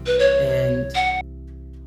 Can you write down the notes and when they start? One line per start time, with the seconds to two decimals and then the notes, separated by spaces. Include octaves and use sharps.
0.06 B4
0.19 C#5
0.95 F#5